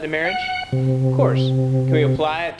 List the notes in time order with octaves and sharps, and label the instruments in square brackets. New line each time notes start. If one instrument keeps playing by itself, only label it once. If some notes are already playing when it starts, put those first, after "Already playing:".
[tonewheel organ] F#5
C3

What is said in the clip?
to marriage? Of course. Can we apply it